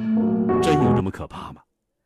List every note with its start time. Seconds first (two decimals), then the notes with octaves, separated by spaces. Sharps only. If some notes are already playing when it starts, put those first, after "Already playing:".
Already playing: A2
0.17 F#3 A#3
0.49 E2 F#4
0.79 B2 G#3